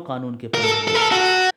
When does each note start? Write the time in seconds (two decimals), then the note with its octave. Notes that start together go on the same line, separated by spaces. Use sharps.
0.55 A#4
0.64 A4
0.88 A4
0.94 A#4
1.01 A4
1.12 F#4